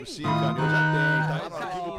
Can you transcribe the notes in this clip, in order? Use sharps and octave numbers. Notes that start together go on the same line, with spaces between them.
A2 D#3 F4 B5 D#6
D#3 D#4 G#4 B4 F#6